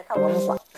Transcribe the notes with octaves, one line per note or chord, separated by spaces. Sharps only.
G3 C5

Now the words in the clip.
Vamos lá.